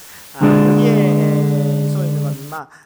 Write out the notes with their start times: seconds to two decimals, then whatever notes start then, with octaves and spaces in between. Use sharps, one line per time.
0.41 D3 G#3 D4